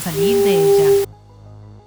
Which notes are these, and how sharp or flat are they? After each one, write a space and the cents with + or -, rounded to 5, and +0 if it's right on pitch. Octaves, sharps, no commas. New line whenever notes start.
G4 +30